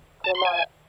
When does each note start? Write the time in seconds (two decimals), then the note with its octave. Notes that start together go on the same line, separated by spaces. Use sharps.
0.24 A5
0.35 C6
0.45 G#5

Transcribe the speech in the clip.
כלומר,